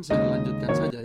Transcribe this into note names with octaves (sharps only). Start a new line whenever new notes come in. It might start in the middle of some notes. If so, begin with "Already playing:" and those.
D#2 C#3 G#3 D#4 D#5
D#3 F#3 A#3 C#5